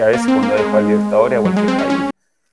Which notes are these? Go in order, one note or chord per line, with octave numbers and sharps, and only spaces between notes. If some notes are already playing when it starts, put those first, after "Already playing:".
A#3
C4
A#3
G#3
F#3
G#3
C4
C#4
C#4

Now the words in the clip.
a veces cuando hay a jugar Libertadores a cualquier país,